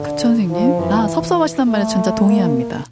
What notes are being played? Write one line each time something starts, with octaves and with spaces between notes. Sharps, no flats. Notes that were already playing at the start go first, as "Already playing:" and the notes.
Already playing: D3
F3
E3
A3
A#3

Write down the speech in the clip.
그쵸, 선생님? 예. 아, 섭섭하시단 말에 진짜 동의합니다.